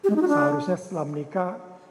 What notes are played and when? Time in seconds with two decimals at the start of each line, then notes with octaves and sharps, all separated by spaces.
0.04 G4
0.10 G#3
0.16 D#4
0.22 F#4
0.28 D4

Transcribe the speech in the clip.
Seharusnya setelah menikah